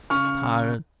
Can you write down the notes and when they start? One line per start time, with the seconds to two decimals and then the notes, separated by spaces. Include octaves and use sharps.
0.10 C#3 C#6 F6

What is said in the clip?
他